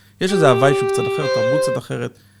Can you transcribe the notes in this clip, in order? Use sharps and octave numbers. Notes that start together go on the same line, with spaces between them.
G4
C5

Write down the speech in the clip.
יש איזה הוואי שהוא קצת אחר, תרבות קצת אחרת,